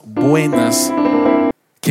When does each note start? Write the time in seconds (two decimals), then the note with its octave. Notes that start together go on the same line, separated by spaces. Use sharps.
0.16 D4 F4
0.53 C4 E4
0.89 E4
0.97 D4
1.05 C4
1.13 A#3 D4
1.25 C4 E4